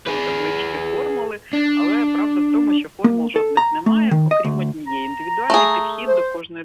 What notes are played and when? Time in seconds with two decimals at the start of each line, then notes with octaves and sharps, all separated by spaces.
0.07 G#4 B4
1.53 D4
3.04 A#3
3.36 A4
3.57 A#5
3.86 A3
4.11 D#3
4.31 D#5
4.45 D2
4.87 A#5
5.50 A3 G#4
6.08 C5